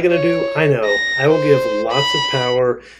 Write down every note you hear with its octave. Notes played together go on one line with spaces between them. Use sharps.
C#5
A#6
C5
B5